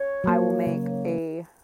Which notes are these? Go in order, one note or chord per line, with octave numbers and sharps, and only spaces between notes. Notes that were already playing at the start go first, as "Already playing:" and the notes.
Already playing: C#5
F#3 A#3
C#3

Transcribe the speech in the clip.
I will make a